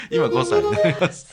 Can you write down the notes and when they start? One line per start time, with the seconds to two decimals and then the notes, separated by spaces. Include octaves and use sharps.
0.12 A#4
0.31 F4
0.50 G#4
0.63 G#4
0.75 D#5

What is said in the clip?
今5歳になります。